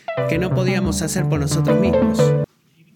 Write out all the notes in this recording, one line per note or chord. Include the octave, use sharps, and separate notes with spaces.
E5
C3 B4 D5
D2
C3
G3
D2
D2
D3
E2
D3
A3 B4 D5
E2
A4 C5
A3
D3 B4 D5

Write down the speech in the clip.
que no podíamos hacer por nosotros mismos.